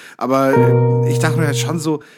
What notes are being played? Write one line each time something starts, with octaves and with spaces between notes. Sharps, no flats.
B2 A#4